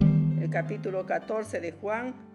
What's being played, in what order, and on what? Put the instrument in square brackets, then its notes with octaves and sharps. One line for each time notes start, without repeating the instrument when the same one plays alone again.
[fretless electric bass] D#3 E3 G3 B3